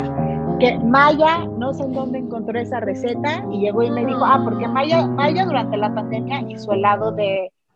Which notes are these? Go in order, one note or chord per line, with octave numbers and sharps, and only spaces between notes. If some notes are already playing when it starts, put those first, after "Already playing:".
Already playing: D#2 C#3
D#2
F3
D#2
G3
G#2
E3
A#3
G3
G#2
C4
A#2
G3
A#2
C4
A#2
A#3
B2
F#3
C#4
A#3
B2
A3
A2
E3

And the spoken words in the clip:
Pasta. que Maya, no sé en dónde encontró esa receta y llegó y me dijo, ah, porque Mm. Maya, Maya durante la pandemia hizo helado de,